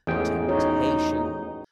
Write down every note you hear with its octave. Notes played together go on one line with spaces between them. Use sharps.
A1 E2 G#2 G#4 G5
D#4 F#4 C#5